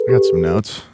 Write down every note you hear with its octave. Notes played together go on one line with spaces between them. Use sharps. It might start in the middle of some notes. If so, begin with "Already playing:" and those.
Already playing: G#4 A4 B4
G4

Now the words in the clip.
I got some notes.